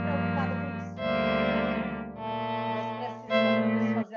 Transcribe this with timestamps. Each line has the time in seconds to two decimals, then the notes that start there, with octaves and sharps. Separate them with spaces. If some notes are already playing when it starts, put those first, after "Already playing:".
Already playing: G2 F3 A#3
0.99 D2 D3 G3 A#3 C5 E5
2.15 A#2 A3
3.30 A#2 A3 C5 E5